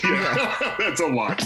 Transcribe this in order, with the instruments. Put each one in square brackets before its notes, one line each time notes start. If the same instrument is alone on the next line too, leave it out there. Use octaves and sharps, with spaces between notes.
[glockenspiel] B5 D6 F#6 B6 C7